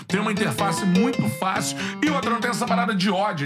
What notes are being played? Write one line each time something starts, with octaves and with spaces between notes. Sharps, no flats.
F3
A3
E3
F4
A#3
C5
C#3
G3
F3
A3
G3
F#3